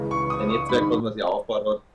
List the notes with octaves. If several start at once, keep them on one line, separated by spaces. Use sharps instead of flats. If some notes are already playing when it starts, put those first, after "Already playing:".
Already playing: C#2 C#3 E3
C#6
D#6
C#6
G#2 D#3 B5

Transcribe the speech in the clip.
sein Netzwerk, was man sich aufgebaut hat.